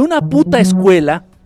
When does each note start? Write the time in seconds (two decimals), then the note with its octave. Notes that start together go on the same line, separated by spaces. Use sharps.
0.21 D#3
0.33 E3
0.46 F3
0.59 F#3